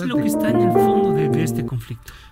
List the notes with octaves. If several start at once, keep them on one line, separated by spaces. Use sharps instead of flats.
D4
A3
D#4
A#2
F4
A3 G4
A3
A#2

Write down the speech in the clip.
¿Qué es lo que está en el fondo de, este conflicto?